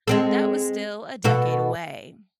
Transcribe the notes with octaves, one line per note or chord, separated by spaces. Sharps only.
G#3 C4 A4
B2 F#4 A4